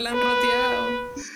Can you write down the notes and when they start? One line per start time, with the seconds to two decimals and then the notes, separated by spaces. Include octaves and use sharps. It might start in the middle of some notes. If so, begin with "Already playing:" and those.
0.13 B4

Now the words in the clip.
la han roteado.